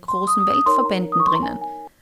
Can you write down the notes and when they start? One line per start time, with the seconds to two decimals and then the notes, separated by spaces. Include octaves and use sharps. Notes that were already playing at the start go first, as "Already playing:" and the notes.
0.08 C6
0.27 D#6
0.40 D#6
0.53 D#6
0.66 D#4 A#4 C#5 C6
0.85 A#5
1.12 D#6
1.20 C#6
1.27 C6
1.35 A#5
1.42 G#5
1.61 G#5